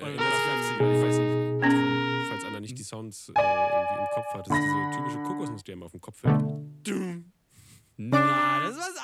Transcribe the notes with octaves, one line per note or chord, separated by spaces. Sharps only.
G#4 A#4
B2 D#4 G#4
B3 C#4 A#4
D5 G#5
D3 B5 A#6
B2 D3 A3
C#3 D4 D5 D6